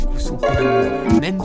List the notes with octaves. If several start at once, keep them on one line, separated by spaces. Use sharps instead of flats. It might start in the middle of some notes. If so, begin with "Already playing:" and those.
A4 C#5 F5
C4 G4
G#3 A#3 E4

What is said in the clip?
coups sont permis. Même